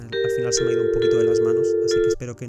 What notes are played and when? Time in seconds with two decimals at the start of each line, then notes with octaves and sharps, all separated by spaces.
0.12 G4 A#4
0.57 F4 A4
1.02 F4 A4
1.91 F4 A4